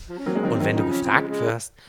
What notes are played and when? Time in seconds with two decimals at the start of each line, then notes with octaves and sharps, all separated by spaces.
0.09 F3
0.18 C#4
0.26 F#3 A#3 C4
0.35 G#3
0.43 D#3 F#3 C4
0.60 D#3 F#3 C4
0.77 C#3 F3 D#4
0.90 C#4
1.03 C4
1.16 G#3
1.28 G#3